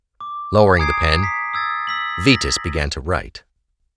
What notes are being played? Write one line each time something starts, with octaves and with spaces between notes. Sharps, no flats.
D6
G#5 A#5 D#6 G#6 C7 D7
A#5 B6 C7
D#6 E6 G#6 A6
E6 B6 F#7
A#6